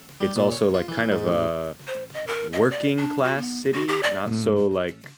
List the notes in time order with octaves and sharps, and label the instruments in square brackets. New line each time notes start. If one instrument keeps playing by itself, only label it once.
[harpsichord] G3
A#2
C#5
F4
E3
G#2
A1
[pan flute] C5
D#5
A#4
D#5
D5
D4
F#4
B3
F#4
G4
D5